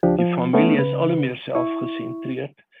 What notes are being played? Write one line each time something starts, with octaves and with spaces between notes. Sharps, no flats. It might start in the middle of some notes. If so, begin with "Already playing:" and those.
C#2 F3 D4 G4
F3
A3 B3 C#4
C#3 B4
E4 C#6